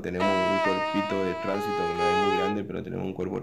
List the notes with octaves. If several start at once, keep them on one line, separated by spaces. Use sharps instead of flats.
E4
D#4
E4
G#4
G#4